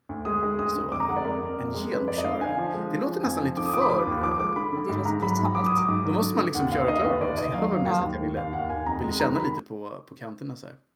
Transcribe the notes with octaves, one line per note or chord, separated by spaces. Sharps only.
D2
G#3 D#6
G#3
D2 D#6
D3
F2 D6
A#5
G#3 F#5
D5
F2 A#4
F2
F2
G#3
F2 B4
F2 D5
D#5
D3 F5
D3 G#5
F3
G#3
D3
F3
F2 G#5
F3
D3 D6
D#6
F3 D6
B5
F3 D6
D#2
F3 D6
G#3 D6
D3 B5
D3
G#2
G#2 A#5
F#3 B5
G#2
F#3 D6
D#6
F#3
D6
G#2
F#3
D3
D3
D#2 F#5
D#2 F5
D3 D#5
D#2 B4
D#2 D5
D#2 D#5
F#3 F5
D#2
D#2
D#2
D#3
D#2 F5
D#2 F#5
D#2 G#5
F2 A#5
G#3
D#3 A#5
B5